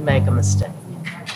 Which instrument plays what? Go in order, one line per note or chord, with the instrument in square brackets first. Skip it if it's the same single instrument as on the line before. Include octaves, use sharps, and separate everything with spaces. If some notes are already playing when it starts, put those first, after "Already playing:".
[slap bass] G2 D3 G3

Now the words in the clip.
make a mistake,